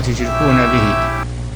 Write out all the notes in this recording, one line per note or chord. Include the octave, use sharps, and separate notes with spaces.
A3 C#4 E4 G4 E5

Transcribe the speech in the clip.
تشركون به.